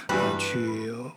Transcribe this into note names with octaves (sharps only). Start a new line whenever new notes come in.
G2 E3 G3 B4